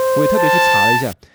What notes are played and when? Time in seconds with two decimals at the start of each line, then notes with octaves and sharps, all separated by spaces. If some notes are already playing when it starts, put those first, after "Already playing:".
Already playing: C5
0.37 A5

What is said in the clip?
我也特别去查了一下，